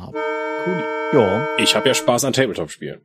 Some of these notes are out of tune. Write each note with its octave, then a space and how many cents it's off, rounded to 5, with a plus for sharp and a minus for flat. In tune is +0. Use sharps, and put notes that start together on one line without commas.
D#4 +0 A4 +40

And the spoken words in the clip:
haben. Cool. Ja. Ich habe ja Spaß an Tabletop-Spielen.